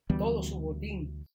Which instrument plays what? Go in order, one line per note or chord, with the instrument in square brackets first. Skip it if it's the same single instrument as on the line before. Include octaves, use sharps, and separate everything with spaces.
[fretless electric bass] D2 E3 G3 B3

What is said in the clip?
todo su botín